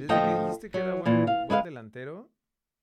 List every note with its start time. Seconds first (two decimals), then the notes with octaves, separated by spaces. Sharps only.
0.09 D2 F3 F4 A4 D#5 G5
0.74 F#3
1.06 A#2 E3
1.27 F5
1.50 G#3 B4 E5 F5